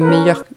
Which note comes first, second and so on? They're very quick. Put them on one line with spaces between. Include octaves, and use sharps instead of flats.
B4 A#4 C#4